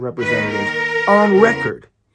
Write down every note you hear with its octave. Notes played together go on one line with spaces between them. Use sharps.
D#2 D#3 B4
A#4
E2 C#3 E3 A#4